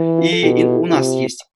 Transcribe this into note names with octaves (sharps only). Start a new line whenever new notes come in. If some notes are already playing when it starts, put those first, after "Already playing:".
Already playing: E3
F4
A4
B2 G4
E4
E4
C3 F4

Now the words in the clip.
И, и у нас есть